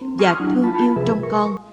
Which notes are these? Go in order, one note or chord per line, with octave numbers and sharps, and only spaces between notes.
C4
G#5 A#5 C6 C#6 D#6 F6
F#3 D4 E4 F#5
F4 A5 B5
C3 F3 G#4 B4 E5
A#4 C#6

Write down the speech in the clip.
và thương yêu trong con